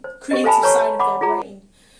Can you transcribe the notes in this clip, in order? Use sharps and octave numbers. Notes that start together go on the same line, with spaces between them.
C5
G4 D#5
A4 C5 F5 G#5 A5 B5
B4 C#5 A#5 C#6
F#5 B5 D6
F4 G#4 A#5